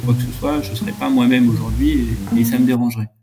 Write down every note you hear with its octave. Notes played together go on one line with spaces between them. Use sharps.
B2
F#1
G2
G#3
D#3
B1
G2
A#3